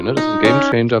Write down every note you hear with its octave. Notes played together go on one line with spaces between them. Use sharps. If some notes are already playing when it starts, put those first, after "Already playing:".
Already playing: F4
D#4
C#4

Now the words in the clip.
Ne? Das ist ein Game Changer.